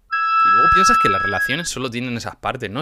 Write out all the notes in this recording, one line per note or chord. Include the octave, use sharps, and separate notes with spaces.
E6 G#6